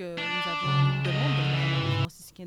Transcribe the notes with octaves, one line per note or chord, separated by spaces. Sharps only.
D4 E7
C#2 C#3 A6
D3 D#5
E3
G#2 C3